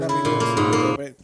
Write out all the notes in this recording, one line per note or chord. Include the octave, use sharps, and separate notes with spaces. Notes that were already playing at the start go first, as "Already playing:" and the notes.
Already playing: C#3
E4
A#2
A#3
G#2
A#3